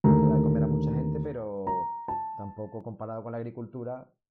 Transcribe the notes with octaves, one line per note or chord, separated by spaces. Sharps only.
D#2 D3 A3 A#5
A#5
A5